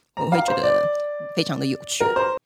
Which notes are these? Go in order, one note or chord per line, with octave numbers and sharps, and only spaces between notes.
A#5
F5
C5
D5
A#4
C5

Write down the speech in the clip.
我会觉得非常的有趣。